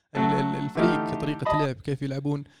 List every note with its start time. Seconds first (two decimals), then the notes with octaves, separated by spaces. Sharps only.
0.15 F#3 A3 A4
0.75 D3 E3 A3 D#4 G4 F6
1.45 D#5 A5 B5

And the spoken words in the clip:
ال- ال- الفريق كطريقة لعب كيف يلعبون